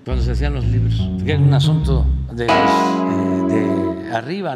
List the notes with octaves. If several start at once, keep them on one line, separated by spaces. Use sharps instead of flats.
B1
A1
F#2
C#3
D#3
C2
F#2 G#3 E4 A#4 F5 F#5 G#5 B5